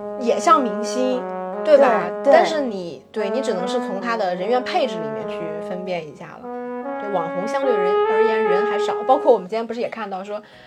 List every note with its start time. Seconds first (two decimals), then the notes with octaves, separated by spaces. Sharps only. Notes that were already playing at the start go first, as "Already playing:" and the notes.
Already playing: G#3
1.13 F#3
1.54 G#3
3.17 A3
3.57 B3
3.98 F#3
4.38 G#3
4.80 A3
5.21 G#3
6.42 B3
6.84 C#4
7.65 G#4
8.05 A4
8.46 G#4
8.87 G#4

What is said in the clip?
也像明星，对吧？对对但是你对你只能是从他的人员配置里面去分辨一下了。对，网红相对人而言人还少，包括我们今天不是也看到说，